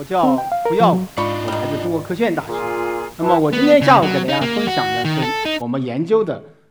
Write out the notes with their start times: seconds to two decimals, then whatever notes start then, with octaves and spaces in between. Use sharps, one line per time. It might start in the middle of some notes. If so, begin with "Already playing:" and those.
0.23 C4
0.38 G5
0.52 F5
0.65 A#4
0.80 F3
0.93 F#3
1.17 G#2 D4 D#4 F4 D5 B5 C#6
1.48 D#3 G3
2.48 A#2 F4 G#4
3.22 E3 E4 B4 A5
3.53 B3
3.81 C#3
4.02 F#3
4.29 D#4
4.41 A#3
4.67 F#4
5.05 D#3
5.22 A4
5.45 D#4